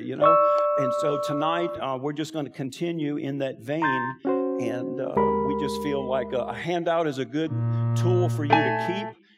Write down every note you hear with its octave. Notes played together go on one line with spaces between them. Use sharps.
D5 C#6 E6
A#5 C6 G6 A6
C#4 F#4 C5
D2 G#3 G4 A#4 B5
A#2
A3 G#5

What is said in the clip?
You know. And so tonight uh, we're just going to continue in that vein, and uh, we just feel like a, a, handout is a good tool for you to keep,